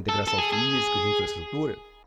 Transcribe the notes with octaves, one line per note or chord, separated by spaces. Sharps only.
A4
A4
G#4
G#4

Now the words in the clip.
integração física, de infraestrutura,